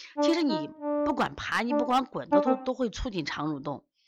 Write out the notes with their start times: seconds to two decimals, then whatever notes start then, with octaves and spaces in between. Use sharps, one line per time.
0.18 D4
0.49 D#4
0.79 D4
1.71 D4
2.32 D4
2.47 C4